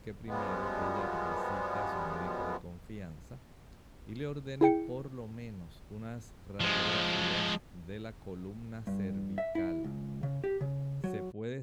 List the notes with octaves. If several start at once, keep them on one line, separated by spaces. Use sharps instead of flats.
F#2 F3 G3 G#3 B3
E4 G#4 G5 C#7
F3 G#3
G2
E5
E4
C#2
C#3
G4
C#3
F#3